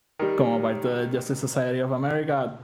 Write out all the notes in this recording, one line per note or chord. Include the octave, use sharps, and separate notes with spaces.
D#3 G3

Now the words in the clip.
Como parte de Justice Society of America.